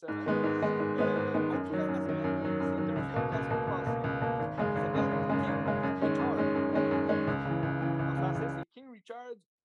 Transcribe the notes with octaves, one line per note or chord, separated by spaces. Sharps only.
G#2
D#3 G#3 B3
G#2
D#3 G#3 B3
G#2
D#3 G#3 B3
G#2
D#3 G#3 B3
F#2
D#3 F#3
F#2
D#3 F#3
F#2
D#3 F#3
F#2
D#3 F#3
C#2
B2 A#3
C#2
B2 A#3
C#2
B2 A#3
C#2
B2 A#3
G#1
F#2 C#3 G#3
G#1
F#2 C#3 G#3
G#1
F#2 C#3 G#3
G#1
F#2 C#3 G#3
F#2
D#3 G#3 C#4
F#2
D#3 G#3 C#4
F#2
D#3 G#3 C#4
F#2
D#3 G#3 C#4
C#2
C#3 E3
C#2
C#3 E3
C#2
C#3 E3
C#2